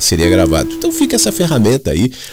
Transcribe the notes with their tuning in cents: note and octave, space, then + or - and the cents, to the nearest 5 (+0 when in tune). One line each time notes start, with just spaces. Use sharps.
E4 -10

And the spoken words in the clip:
seria gravado. Então fica essa ferramenta aí.